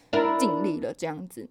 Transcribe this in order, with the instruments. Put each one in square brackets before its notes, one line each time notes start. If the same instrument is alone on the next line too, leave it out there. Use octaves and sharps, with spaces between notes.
[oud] D4 E4 A#4